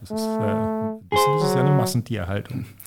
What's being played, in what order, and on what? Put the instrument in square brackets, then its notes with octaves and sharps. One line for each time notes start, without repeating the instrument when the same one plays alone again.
[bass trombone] A3
[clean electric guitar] G#4 C5
[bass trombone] F#3